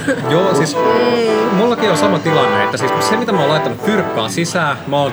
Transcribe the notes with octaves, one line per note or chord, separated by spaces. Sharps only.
D2 D3 G3 E4 A4
B2 A3 E4 B4
E2 B2 G3 E4
G2 D3 A3 D4
A2 A3 G4 B4
A2 G3 D4 G4 B4
E3 G3 E4 G4 B4
B2 G3 E4 A4